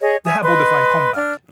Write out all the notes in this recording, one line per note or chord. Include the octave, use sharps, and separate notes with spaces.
G#4 C#5 D#5
E5 G#5 D#6
B4 D#5 C6
D4 F6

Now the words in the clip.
Det här borde få en comeback.